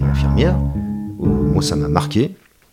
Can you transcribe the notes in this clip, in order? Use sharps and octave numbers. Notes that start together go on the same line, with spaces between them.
C#2
G#2
B1 G#2 D3
D3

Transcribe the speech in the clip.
et infirmières. Euh, moi, ça m'a marqué.